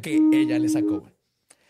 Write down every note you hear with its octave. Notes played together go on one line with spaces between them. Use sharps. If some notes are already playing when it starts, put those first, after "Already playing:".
D#4
D#4
G#4